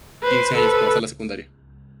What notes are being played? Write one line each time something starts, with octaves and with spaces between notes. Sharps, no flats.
B4 C5
A4 B4